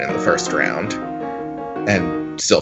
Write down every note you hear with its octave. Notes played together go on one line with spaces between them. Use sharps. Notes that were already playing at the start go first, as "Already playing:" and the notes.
Already playing: F4
F#3 A#3 D#4
F3 F#4
C4 D#4
F3
C4 D#4
D#3 F4
A#3 C#4
D#3
A#3 C#4
D#3 F#4
A#3 D#4
D#3